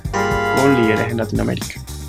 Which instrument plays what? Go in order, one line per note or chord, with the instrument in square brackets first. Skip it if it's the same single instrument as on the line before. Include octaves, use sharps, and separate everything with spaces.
[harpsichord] A#2 G3 A#4 [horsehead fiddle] G#4 [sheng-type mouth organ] F5 B5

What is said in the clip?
con líderes en Latinoamérica